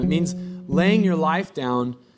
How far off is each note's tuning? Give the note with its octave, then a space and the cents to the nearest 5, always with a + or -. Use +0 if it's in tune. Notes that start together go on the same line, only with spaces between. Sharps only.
F#3 -45
F#3 -25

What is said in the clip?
It means laying your life down